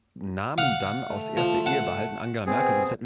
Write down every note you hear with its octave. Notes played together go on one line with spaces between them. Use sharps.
F5 F#5 D#6
A3
F3
F#5 A5
B2 C4 G#4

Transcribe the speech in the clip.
Namen dann aus erster Ehe behalten, Angela Merkel, sonst hätten